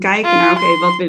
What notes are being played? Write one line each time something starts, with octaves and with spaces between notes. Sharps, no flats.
F4
C6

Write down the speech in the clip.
kijken naar, oké, wat wil